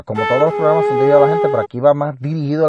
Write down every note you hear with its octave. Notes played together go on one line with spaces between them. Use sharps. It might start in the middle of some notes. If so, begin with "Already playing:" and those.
A4
G#4